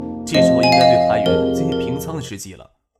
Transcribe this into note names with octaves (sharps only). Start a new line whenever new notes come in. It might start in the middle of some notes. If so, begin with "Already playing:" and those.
Already playing: F2 C3 F3 A#3 D#4
F1 F2 C3 F3 C4 D#5
G#5
F5
D#5
F2 C3 F3 G#3 A#4
A#4